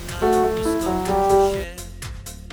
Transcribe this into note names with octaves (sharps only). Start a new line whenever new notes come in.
A3 F#4
A3
E4
F#3
G3 G4
G3